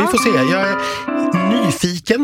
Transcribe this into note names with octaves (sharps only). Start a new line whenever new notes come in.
C4 D6
G#4 D5 B5 F6
C4 D4 E4
C#4 E4 F4 C#5 D5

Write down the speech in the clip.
Vi får se. Jag är nyfiken,